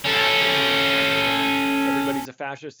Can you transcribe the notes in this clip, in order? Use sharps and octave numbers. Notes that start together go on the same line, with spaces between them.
C#4 A4